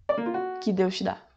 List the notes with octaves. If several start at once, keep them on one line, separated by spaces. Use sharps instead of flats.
D5
A#3
F4
F#4